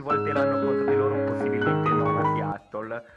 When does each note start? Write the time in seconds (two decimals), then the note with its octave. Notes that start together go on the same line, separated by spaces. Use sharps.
0.10 G#2 E6
0.35 C#4
0.62 G#3
0.88 G#2
1.15 C#4
1.40 G#2
1.61 F#6
1.66 D#3 E6
1.86 D#6
1.92 G#2
2.06 C#6
2.18 D#3
2.24 B5